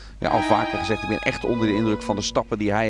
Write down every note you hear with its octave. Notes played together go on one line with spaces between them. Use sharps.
D#4 E4 G5 G#5 A#5
G#5 D#6
A#2 B4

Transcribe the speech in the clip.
ja, al vaker gezegd, ik ben echt onder de indruk van de stappen die hij